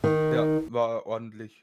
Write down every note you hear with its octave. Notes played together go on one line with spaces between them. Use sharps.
D#3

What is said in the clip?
Ja, war ordentlich.